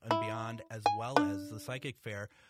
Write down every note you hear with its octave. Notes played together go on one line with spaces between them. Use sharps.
E4
G#5
D4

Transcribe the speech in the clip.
and Beyond as well as the Psychic Fair.